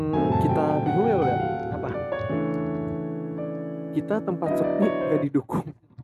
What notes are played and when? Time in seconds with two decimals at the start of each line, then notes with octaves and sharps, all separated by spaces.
0.13 F#3 A3 C4 G#5
0.32 A5
0.49 G5
0.67 G5
0.86 F#5
1.04 G5
1.22 F#5
1.40 F5
1.94 D5
2.12 C#5
2.29 C#3 E3 A3 D4
3.38 D5
4.46 D3 F#3 B3 E4 D#5
4.64 D5
4.82 C#5
5.01 C5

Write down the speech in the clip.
kita bingung ya, Ul, ya. apa Kita tempat sepi gak didukung.